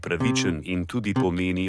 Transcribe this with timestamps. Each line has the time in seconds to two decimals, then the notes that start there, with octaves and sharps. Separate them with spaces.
0.20 C3
1.16 C3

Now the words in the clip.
pravičen in tudi pomeni